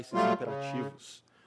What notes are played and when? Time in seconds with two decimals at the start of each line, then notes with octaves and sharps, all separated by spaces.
0.14 F#3 G3 A3 F4
0.43 C#3